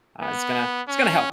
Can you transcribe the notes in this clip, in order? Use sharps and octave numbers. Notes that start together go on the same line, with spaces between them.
B3
C#4